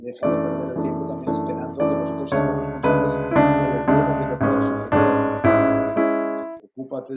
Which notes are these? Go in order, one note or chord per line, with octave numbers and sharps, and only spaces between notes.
F#2 E3 A3 D4 D5
F#2 E3 A3 D4
F#2 E3 A3 D4
F#2 E3 A3 D4 D5
D2 C#3 G#3 D4 C#5
D2 C#3 G#3 D4 B4
E4
D2 C#3 G#3 D4
D2 C#3 G#3 D4
A1 G#2 G#3 C#4
A1 G#2 G#3 C#4 D4
A1 G#2 G#3 C#4 E4
G#3 C#4 E4